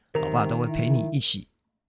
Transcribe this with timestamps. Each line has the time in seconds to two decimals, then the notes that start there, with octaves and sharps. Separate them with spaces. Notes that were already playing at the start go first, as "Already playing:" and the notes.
0.15 C3 D#3 A#4 A#5
0.69 E4